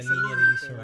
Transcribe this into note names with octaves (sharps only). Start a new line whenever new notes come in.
F#6
F6
C6
G6